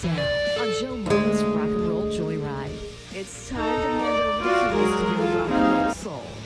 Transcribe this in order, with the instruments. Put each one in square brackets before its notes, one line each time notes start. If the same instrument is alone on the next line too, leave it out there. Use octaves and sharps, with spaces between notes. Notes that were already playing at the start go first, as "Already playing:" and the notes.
[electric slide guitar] E3
D5
A4
[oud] D2 G#3
[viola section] D#4 A4 A#5
D5
F4 F#4 D5
F#3 G#3 G#4 A#4
F4 A4
A#3 C4 D#4 G#4 F5